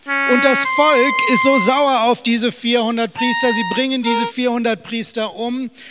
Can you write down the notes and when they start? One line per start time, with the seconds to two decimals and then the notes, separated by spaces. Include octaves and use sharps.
0.08 C#4
0.65 C6
3.18 A#5
4.06 A#4